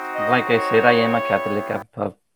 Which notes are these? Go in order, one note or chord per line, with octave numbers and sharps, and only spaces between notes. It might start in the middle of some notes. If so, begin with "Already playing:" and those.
Already playing: C4 D#4 F#4
D#5
C#5
B3 E4 G4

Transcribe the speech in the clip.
like I said, I am a Catholic. I've, I've